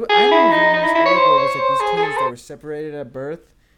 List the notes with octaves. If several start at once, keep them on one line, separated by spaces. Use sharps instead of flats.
G#4
E4
D#4
D#4
E4
E4
C#5
C5
C#5
C5
G#4
G#4
A4
C5